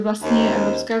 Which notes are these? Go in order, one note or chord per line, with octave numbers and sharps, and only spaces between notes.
D#2 C#4 C5 D#5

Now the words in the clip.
vlastně Evropská